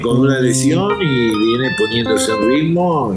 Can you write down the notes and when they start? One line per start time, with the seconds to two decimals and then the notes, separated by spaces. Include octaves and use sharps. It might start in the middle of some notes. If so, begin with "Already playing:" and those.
0.11 C3
0.90 A#4
1.34 D#6
1.64 A5
2.06 C4
2.29 C5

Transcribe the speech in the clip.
con una lesión y viene poniéndose en ritmo